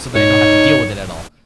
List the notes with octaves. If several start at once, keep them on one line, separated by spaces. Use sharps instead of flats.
G#2 D#4 C#5